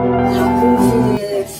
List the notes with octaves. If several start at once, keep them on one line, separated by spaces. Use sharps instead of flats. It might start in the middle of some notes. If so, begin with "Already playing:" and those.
Already playing: E1 E2 B2 G3 B3 F5
F5
G5
A5
C2 B2 G3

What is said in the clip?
가끔씩